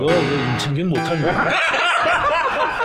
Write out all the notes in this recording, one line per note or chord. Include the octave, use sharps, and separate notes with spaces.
B1 E2 D#3 G#4 F#5
E3 G5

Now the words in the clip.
거, 그 임창균 못한 거.